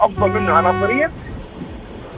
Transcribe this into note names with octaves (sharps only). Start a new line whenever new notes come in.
G2 G3 F#4